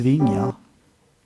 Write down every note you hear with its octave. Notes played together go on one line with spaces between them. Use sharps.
G3 C#4 G4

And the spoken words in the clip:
vingar.